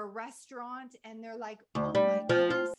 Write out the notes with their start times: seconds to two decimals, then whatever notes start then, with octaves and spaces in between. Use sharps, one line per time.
1.75 D2
1.95 G3
2.29 F3
2.50 F4